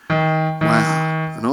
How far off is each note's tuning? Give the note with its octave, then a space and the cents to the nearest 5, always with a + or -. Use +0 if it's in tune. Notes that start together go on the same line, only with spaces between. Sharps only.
D#3 +25
D#3 +35